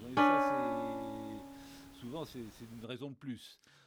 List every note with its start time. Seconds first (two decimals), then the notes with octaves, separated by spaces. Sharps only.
0.17 C#4 D4 B4